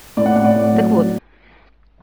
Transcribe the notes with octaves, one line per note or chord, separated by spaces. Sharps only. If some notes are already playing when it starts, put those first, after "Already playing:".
A2 D5
F#5
A2 F#5
D5
A2
F#3
F#3